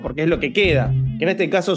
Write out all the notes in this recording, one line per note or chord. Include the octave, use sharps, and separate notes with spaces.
D3
E3 G3
D#2 C3
D#1 C3
A3 A#3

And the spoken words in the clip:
porque es lo que queda, que en este caso